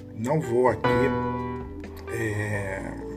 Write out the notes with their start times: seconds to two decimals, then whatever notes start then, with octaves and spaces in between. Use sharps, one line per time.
0.84 B2 B4 B5